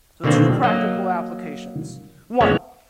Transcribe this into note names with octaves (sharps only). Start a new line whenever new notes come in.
B2 D3 D#3 A#3 C4
F#3 A#3 D#5
F2 G#3 A#3 B3 C#4 C#5